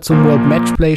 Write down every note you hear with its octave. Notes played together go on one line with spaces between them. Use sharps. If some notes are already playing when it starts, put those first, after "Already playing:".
A#2 F3 A#3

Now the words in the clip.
zum World Matchplay,